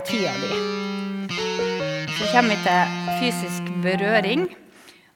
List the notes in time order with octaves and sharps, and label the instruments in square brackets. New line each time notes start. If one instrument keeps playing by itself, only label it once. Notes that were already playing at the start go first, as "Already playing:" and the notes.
Already playing: [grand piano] C#5
[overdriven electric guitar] G3
[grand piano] G#4
[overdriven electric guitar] F3
[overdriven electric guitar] F#3 [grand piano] A4
[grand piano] A#4
[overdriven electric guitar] D#3 [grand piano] C#5
[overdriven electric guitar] D#3
E3
[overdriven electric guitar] F3 [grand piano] D#5
[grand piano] F5
G5
F#5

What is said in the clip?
tida di. Og så kommer vi til fysisk berøring.